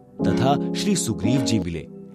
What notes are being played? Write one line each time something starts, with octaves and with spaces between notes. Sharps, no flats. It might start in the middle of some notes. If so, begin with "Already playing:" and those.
F3 G#3 C#4
A#3 C#4 A#4 D#5